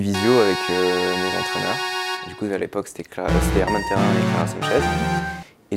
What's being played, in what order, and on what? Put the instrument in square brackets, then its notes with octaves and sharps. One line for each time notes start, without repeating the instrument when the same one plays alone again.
[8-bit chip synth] F#4 G#5 A#5
B1 F2 E3
A#5
A2 C3 F#3
D3 D#5 G5
D#2 F3 G5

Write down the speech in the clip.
visio avec mes entraîneurs. Du coup, à l'époque, c'était Herman Terrain et Clara Sanchez. Mhm. Et